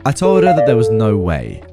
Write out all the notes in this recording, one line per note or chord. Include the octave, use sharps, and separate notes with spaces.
A4
A4
F5
D5
A4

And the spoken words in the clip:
I told her that there was no way.